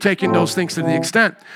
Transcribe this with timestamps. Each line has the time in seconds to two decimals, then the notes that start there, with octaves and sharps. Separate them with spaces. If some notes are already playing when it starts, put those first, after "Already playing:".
0.22 A2 F#3 A3 C4
0.78 C3 E3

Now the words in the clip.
taking those things to the extent.